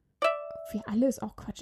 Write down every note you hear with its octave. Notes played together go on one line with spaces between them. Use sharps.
D5 E5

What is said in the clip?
wir alle ist auch Quatsch.